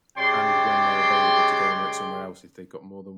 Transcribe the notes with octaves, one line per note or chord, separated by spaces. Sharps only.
C#3 G#3 G4 D5 G5 C6